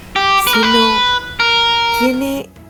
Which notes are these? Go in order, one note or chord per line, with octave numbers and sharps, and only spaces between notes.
G4
B4
A#4
B4
A#4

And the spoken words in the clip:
sino tiene